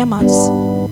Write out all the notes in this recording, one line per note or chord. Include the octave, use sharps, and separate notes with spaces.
G3 B3 D4